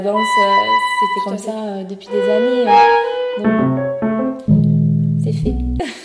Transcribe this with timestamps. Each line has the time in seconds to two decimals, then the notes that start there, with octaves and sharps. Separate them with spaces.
0.14 B5
2.10 B4
2.67 A#4 G#5
3.02 B4
3.44 A3
3.58 C3
3.77 C#5
4.02 A3
4.19 C4
4.48 A#2 D#3 F3 G#3
5.43 B1 B3